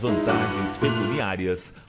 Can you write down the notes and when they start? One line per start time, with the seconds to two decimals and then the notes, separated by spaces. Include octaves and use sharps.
0.07 G#3 D#4 E4
0.28 G2 E3 F#4 D6 F#6 D#7
0.81 A#2 A3 F#6 F7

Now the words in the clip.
vantagens pecuniárias